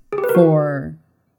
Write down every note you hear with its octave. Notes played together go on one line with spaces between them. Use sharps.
G#4
G4
B4
A#4
F#4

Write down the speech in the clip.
for